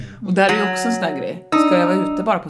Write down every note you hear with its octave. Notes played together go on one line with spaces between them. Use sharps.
F#3
D4 D#4 E6